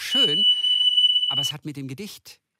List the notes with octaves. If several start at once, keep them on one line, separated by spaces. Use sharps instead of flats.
F#7